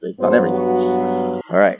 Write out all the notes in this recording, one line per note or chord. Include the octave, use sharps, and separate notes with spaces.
G2 F#3 B3 C5
F#4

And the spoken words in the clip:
based on everything. All right.